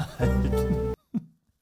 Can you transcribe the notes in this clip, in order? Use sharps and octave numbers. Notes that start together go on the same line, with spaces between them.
C2 B2 G3 A#4
A4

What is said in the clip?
erhalten